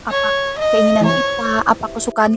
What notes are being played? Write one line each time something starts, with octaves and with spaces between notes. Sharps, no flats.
C#5
D#5
C#5